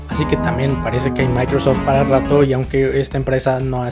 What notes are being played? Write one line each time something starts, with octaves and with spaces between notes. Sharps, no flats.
E2 G#3
E2
E1 G#3
B2
F#2 E3
C#3 E3
A3
F#2 G#3
A3
C#3
G#3
G#3
F#3